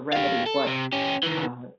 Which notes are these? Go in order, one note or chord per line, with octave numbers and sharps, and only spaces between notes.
G4 F5
A4
C3
C#4 G4
D#3 E3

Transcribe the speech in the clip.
remedy what uh,